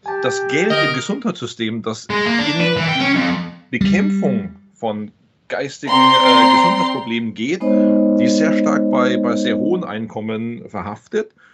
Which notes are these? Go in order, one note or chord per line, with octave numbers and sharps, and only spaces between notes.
G4 G#5 A5
D3 A#4 D#5
G#3
A#3
D4
B4
E3
G5
C#4
F2
G3
C4 D5 G5 A#5 C6 C7
G#3 B3 D#4 C5 C#5 D#5